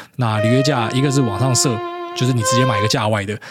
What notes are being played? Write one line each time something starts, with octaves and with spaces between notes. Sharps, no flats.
D#5
F4
C5